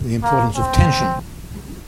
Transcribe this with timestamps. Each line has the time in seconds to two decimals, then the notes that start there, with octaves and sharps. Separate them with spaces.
0.23 A#3
0.55 C4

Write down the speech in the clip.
the importance of tension,